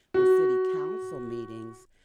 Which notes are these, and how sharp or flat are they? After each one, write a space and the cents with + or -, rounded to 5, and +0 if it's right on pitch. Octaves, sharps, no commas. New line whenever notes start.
F#4 +15